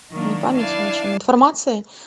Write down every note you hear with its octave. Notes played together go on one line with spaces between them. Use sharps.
D#3 F#3 A#3 D4
D4 E4 D5 F5 G#5 A5